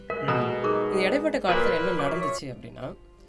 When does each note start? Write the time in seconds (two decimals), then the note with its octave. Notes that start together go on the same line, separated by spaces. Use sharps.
0.10 G#3 A#4 B4 E5
0.28 B2 A4 A#5
0.64 D#4 G#4 A#4 D6
1.48 A#2 A#3 B4
1.99 F#3 E5 C#6 D6
2.21 C#5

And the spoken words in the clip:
இது இடைப்பட்ட காலத்துல என்ன நடந்துச்சு அப்படின்னா